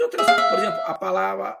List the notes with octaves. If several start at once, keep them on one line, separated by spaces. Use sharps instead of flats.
G#4 E5
F5
E5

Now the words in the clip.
outras, por exemplo, a palavra,